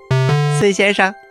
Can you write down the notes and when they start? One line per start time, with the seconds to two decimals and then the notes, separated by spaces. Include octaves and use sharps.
0.11 C3
0.29 D3